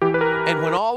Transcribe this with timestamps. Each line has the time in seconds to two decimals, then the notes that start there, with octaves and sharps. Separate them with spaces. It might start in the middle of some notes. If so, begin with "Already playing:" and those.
0.02 E3 G4
0.14 B4
0.21 A#4